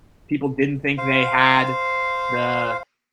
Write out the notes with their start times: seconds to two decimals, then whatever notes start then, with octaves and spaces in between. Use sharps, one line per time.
0.98 C5 F5